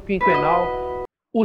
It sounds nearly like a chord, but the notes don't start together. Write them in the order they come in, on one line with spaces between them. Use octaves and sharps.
B4 E4 F#4 D#5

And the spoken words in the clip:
quinquenal o